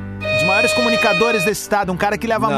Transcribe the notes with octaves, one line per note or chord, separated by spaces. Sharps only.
D#5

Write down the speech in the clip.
um dos maiores comunicadores desse estado, um cara que leva Não.